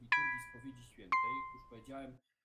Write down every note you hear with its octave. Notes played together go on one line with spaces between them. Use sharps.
B5 G#6 B6 D7
C6 C7